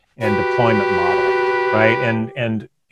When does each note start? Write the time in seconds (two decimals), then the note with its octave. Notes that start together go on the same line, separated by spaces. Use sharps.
0.22 F#4 G4 B4